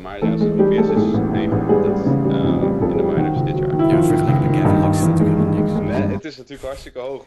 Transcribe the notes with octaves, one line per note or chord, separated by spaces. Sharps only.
E3 A3 A4
G#3 G#4
G3 G#3 G4
G#3 A3 A4
A4
A2 G#3 G#4
A1
A2
A1
G3 G#3 G#4
G3
C#3
G3
F2
G3
F2 A4
G#4
G3
G4
D#3 F#3 F#4
C#2
F#3
D#3
E4
D#3 F3 F4
D#3
C#2
D#3
G2 D#3 D#4
G2
E3
G#3
G#3
G#3
G#3
G2